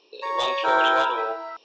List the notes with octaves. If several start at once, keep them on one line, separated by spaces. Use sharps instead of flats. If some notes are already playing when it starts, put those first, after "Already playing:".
C#5 A#5
E4 A#4 G5
E5